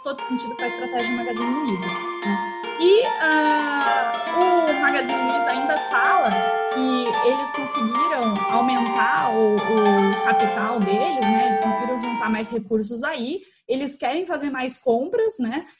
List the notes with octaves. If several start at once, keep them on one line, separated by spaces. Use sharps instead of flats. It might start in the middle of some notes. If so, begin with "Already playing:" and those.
Already playing: C6
A#4
F4
F4
D6
A#4 C6
C6
F4
D6
C6
F4 A#5
A#4
A#4 A5
A#5
A#4
A#5
C6
E5
D5 F5
E5
E4
F5
F4 G5
F5
A#4 F5
F5
C5 G5
A5
G4
F5
E5
A4 F5
D5
A#5
D5 A5
D5 C6
D6
A#4 C6
D6
G4
C6
G4 A#5
C6
A#5
D5
D5 A5
G5
A5
A4
G5
C5 F5
G4
A4 G5
E4
A#4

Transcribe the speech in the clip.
todo sentido com a estratégia do Magazine Luiza, né? E uh, o Magazine Luiza ainda fala que eles conseguiram aumentar o, o, capital deles, né? Eles conseguiram juntar mais recursos aí, eles querem fazer mais compras, né?